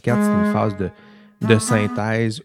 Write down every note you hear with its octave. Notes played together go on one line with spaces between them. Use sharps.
G#3
G#3
A3
B3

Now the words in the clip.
4, c'est une phase de, de synthèse